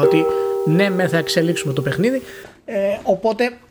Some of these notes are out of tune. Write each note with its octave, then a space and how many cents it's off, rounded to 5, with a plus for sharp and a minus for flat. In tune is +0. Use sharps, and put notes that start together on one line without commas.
G4 +0 A#4 +20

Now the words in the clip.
Ότι ναι, με θα εξελίξουμε το παιχνίδι, ε, οπότε